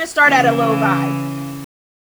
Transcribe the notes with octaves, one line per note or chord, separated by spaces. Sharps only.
C#3 E3